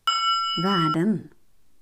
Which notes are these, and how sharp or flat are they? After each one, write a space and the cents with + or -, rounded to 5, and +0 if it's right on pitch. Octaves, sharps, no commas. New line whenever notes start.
E6 +40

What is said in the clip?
världen.